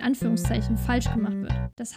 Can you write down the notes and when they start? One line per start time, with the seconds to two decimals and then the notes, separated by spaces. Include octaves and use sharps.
0.22 F3
0.44 B1
1.05 E1
1.18 G3
1.49 B1